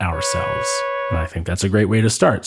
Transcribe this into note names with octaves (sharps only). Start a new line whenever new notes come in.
B4 C#5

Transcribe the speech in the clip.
ourselves. And I think that's a great way to start.